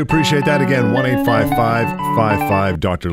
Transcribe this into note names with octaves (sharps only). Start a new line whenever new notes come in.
F#3 A5
F#3 A5
C#4 B4
D5
C#4 C#5
D5
D3
F#5
F#3
A5
D3 B5
D3 A5
G5
A5